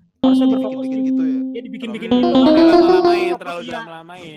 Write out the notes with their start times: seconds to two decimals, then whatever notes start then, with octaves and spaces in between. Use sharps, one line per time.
0.24 C4
2.11 B3
2.23 F4
2.35 C4
2.46 D#4
2.57 E4
2.73 F4
2.89 F#4
3.05 F4